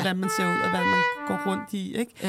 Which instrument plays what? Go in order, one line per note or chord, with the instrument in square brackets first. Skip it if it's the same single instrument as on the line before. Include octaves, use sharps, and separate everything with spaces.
[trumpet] A4
B4
D4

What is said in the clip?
hvordan man ser ud, og hvad man går rundt i, ikke?